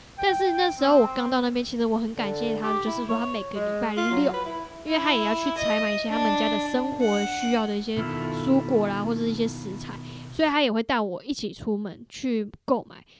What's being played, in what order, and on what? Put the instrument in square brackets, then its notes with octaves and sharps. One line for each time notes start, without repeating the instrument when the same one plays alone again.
[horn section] G5
C4
[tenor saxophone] D3
G4
E4
C#5
G#3
F4
F#3
B4
E4
[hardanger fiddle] E4
D#5
D4
F#5
[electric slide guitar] B2 D#3 E4 F4 A4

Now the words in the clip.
但是那时候我刚到那边，其实我很感谢他的，就是说他每个礼拜六。因为他也要去采买一些他们家的生活需要的一些蔬果啦，或者一些食材，所以他也会带我一起出门去购买。